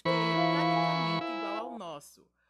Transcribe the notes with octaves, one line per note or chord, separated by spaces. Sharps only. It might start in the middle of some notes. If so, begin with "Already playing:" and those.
E3 A#4 C5 B5 C#6
E4 F4
G#5
E4